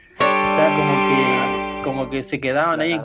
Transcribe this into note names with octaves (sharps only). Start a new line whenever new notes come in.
G3 D4 G4 A4 C#5 C6